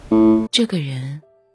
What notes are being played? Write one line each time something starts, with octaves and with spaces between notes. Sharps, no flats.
A2